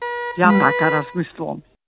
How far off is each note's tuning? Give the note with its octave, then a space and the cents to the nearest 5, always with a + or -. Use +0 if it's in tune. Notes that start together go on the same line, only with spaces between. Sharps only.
B4 -45
B4 -15